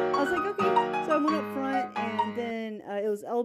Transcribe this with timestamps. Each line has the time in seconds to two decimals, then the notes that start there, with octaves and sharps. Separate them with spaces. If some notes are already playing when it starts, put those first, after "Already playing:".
Already playing: F#2 D#3 F#3 A#3
0.14 C#6
0.26 F#6
0.37 D#6
0.59 F#2 D#3 F#3 A#3 D#6
0.76 A#5
0.93 G#5
1.10 D#6
1.28 G#2 G#3 C#6
1.73 F#5
1.96 G#2 G#3 G#5
2.19 A#5